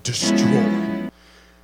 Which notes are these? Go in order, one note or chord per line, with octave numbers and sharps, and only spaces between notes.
F3 F#3 G#3 B3 C#4 E4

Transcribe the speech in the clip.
destroy.